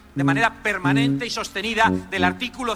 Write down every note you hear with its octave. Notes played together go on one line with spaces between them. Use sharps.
C#3
C#3
F#2
F#2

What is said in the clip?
de manera permanente y sostenida del artículo